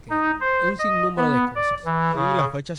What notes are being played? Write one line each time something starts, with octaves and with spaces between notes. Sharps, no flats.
D#4
C5
D#5
B3
D5
E3
C#3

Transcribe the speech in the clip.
que un sinnúmero de cosas. Sí, las fechas